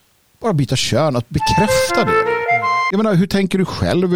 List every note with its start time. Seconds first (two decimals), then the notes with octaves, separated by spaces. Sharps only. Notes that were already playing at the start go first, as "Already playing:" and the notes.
1.39 A5
1.66 C5
1.88 F4
2.06 A4
2.25 A#4
2.47 F5
2.61 C6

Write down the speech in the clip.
bara byta kön, att bekräfta det då. Mm. Jag menar, hur tänker du själv?